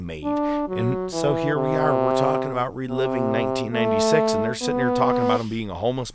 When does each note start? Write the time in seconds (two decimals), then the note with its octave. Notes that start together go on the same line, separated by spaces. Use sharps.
0.24 D4
0.68 F#3
1.12 E3
1.55 C3
2.87 C3
3.73 A3
4.62 B3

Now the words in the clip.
made. And so here we are. We're talking about reliving 1996 and they're sitting here talking about him being a homeless